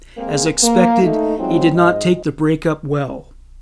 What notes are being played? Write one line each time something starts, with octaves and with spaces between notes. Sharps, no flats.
G#3 A#3 C4 G#4
A#3
A3 D#4
F#3 G#3 C4 F4 F#4
G#2 D#5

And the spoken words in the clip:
As expected, he did not take the breakup well.